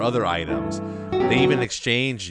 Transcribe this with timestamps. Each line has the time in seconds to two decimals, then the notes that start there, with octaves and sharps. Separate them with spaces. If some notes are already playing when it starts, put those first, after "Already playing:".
Already playing: C#3 E3 A3
0.48 G2 E3 A3 E4 A4
1.12 F#4
1.20 B2 F#3 C#4 G4
1.38 F#4